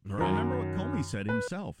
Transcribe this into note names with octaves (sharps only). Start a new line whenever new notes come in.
F#2 D#3 F#3 A#4
B4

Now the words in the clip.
Well, Right. remember what Comey said himself.